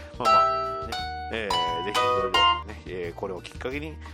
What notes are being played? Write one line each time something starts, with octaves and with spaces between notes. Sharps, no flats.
G4 E5
F#5
F#5 B5
F#4 B4 D#5
F4 A#5 C6